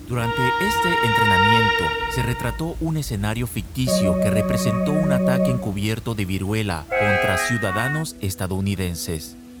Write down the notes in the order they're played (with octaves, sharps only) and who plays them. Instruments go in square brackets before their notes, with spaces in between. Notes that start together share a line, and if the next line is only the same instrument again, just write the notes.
[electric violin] A#4 A#5
[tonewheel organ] F#3 C#5 D#5
[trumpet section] G#4 E5 G5 [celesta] C5 F#5 C#7
[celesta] D#6 A#6
[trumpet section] F#4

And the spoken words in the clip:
Durante este entrenamiento se retrató un escenario ficticio que representó un ataque encubierto de viruela contra ciudadanos estadounidenses.